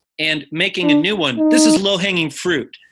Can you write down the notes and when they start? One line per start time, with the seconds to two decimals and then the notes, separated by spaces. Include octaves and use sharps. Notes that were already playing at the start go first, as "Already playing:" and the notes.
0.83 D4
1.38 D#4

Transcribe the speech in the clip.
and making a new one. This is low hanging fruit.